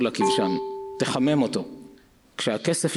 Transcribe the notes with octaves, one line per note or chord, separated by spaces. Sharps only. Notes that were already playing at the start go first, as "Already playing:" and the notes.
G4 A5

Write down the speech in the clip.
לכבשן, תחמם אותו. כשהכסף